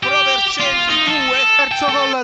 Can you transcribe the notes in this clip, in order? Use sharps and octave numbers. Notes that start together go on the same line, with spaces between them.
G4
F4
D#4
A4
G5
A4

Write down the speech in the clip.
Provercelli 2. Terzo gol